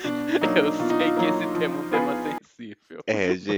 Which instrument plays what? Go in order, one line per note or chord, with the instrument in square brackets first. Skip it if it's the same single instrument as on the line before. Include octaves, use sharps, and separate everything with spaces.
[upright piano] B2 [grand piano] D4
[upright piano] F#3 A#3 [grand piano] D#4
[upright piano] B2 [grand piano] F4
[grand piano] D#4
F4
[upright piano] F#3 A#3
F3
B3 F4 G#4 B4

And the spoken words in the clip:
Eu sei que esse tema é um tema sensível é, gente.